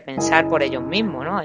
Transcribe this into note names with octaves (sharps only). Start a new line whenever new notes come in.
F#1 E4 A#4 D#5 G#5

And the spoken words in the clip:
pensar por ellos mismos, ¿no?